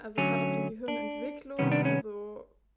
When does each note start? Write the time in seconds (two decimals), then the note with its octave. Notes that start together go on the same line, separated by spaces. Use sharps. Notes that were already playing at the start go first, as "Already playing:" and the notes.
0.18 D3 F#3 A3 C#4
0.88 D4
1.59 C3 D#3 G3 B3 C#4
1.72 D4
1.85 C#4